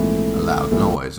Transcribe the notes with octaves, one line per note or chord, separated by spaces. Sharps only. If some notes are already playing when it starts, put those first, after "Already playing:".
Already playing: A#1 G#2 E3 A3 C4
A#1 G#2 E3 A3 C4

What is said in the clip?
A loud noise